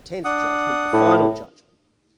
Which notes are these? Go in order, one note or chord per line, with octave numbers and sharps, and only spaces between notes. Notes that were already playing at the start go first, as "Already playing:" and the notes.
D4 F#5 D#6
A2